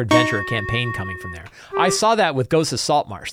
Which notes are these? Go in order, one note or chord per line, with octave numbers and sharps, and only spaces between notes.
D#4 F#4 C#6
G4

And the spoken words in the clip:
adventure or campaign coming from there. I saw that with Ghosts of Salt Saltmarsh.